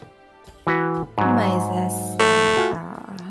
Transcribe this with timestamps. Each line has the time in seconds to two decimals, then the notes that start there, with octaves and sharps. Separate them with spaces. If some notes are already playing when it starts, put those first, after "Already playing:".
0.67 E3 F#4 B4
1.18 G#2 F#3
2.20 A3
2.57 F4 F#4 G#5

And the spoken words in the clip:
Mas as- a, a,